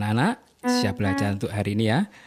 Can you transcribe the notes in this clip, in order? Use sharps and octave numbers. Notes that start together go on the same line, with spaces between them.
B3
C#4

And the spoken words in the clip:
anak-anak. siap belajar untuk hari ini ya.